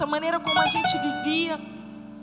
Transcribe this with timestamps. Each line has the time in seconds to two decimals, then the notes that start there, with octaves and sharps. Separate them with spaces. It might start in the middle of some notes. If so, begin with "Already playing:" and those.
0.47 C#6
0.56 F#5
0.66 G#5
0.75 A5
0.84 F#5